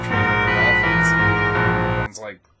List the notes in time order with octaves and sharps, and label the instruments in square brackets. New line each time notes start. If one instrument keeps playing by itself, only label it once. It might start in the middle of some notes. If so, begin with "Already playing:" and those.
Already playing: [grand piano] A#1
[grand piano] G#2 [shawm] A#4
[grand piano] A#1 [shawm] B4
[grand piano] E3 [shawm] A#4
[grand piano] G#2
A#1